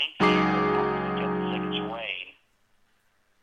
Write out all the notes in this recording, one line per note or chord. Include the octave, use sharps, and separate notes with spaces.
C#2 F#3 D#4 G#4 D6 C7